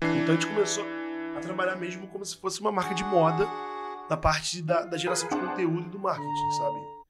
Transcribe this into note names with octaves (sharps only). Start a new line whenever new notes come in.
E3 D4 C7
D4 F#4 G#4 F#5
F4
F4 G#4 A#4 B4
C4 D4 G#4 C5 F#5 A5
D3 A#5